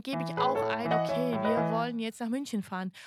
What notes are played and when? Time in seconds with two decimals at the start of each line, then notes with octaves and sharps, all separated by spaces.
0.13 E3
0.37 A2 G#4 B4
0.55 A4 C#5
0.61 A2
0.85 E3
0.91 D#5 F#5
1.08 E3 C#5 E5
1.33 A2
1.45 B4 D#5
1.57 E3